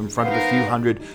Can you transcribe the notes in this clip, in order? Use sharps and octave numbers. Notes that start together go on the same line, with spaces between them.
B3 D#4 A#4 C5 F5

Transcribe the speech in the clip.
in front of a few hundred